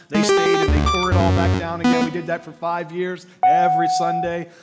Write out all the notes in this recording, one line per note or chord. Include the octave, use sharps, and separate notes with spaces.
G#3
G4
D2
D6
F#2
B3
F#5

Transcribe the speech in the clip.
They stayed and they tore it all back down again. We did that for five years, every Sunday.